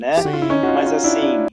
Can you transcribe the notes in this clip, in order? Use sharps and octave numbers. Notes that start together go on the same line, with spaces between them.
G4
F#4
F4
E4
C#4 D#4
F#4
D#4 F4
D#4 F4
D4 E4
D4